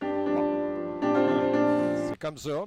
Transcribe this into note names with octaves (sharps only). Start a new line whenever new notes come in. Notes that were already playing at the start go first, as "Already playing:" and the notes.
G2 D4 G4
F3 D4
G2
F3
A#2 D4 G4
C4 F4
F3 D4
C4
A#2 D4
F3